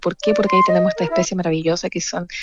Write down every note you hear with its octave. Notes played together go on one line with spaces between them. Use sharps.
D5
C6
D#5
A#4
E4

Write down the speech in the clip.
¿Por qué? Porque ahí tenemos esta especie maravillosa que son